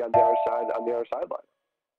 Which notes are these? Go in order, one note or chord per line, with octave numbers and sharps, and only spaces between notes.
D5 E5 F5 A5